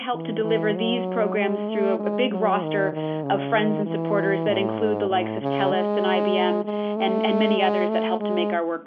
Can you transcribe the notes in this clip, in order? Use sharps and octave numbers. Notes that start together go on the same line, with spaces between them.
E3
E3
F#3
G#3
A3
G#3
F#3
D#3
D#3
C#3
D#3
E3
A2
G#2
A2
C#3
G#3
G#3
A3
G#3
A3
G#3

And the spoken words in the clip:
help to deliver these programs through a, a, big roster of friends and supporters that include the likes of TELUS and IBM and, and many others that help to make our work